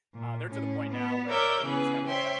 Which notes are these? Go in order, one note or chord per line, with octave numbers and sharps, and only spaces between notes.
A#2
A2 C#4
B3
A#4 C#5 D5 E5 D6 G6
C#3 E3 B3 C#4 G#4 B4
C5 C#5 E5 G5 C6